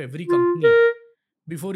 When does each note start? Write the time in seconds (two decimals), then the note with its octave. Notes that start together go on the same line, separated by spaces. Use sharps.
0.28 F4
0.63 A#4